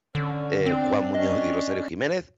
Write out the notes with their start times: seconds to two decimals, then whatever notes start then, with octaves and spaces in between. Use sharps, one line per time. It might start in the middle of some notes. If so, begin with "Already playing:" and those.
0.15 D3 C#4
0.66 C4 D4
1.14 C#4 D4 D#5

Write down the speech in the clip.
eh, Juan Muñoz y Rosario Jiménez